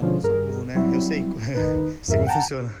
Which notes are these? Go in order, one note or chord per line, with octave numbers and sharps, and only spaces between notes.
B2 D3 F3 G#3 C#4 F4
G2 G#4 A#4
F#3 G3 C4 E4
D#3 D#4 B4
F2 G#2 A#4 E5
F#5 G5 A5 A#5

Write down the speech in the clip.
Eu não sou burro, né? Eu sei, sei como funciona.